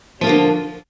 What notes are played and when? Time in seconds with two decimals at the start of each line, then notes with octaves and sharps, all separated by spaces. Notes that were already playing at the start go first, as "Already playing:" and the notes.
0.21 F3
0.24 F4
0.26 A#3
0.29 D3